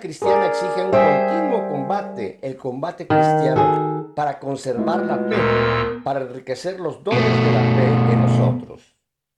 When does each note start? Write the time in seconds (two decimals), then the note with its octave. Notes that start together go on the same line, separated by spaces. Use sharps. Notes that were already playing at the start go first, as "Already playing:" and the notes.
0.22 G#4 A#4 D5
0.93 G3 G#4 C5 E5 G5
3.10 D#3
3.56 F#4 G#4 A4
4.77 B2 G#3 A3 E4 F4
5.31 D2 A#2 B3 A#4 E6
7.12 B2 A3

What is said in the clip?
cristiana exige un continuo combate, el combate cristiano, para conservar la fe, para enriquecer los dones de la fe en nosotros.